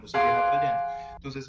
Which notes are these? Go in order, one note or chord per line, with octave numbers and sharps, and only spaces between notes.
G#4 F5 F#5 C6 D6